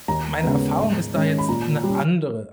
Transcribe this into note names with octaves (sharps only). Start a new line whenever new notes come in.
D#2 A#5
C#3 G#3 B3
G#2
D#3 G#3 C#4
B5
A#2 A#5
G3 C#4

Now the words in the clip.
meine Erfahrung ist da jetzt eine andere.